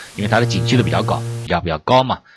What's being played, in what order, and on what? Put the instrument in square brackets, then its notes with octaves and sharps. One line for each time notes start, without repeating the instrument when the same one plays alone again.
[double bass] A#2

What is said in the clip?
因为它的景气度比较高，比较比较高嘛。